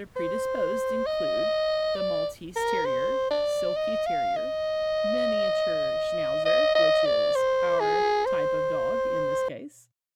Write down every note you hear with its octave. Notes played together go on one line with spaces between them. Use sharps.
C5
D#5
D5
A#4
C5
D5
D#5
F5
D#5
D#5
D#5
D5
C5
G#4
C5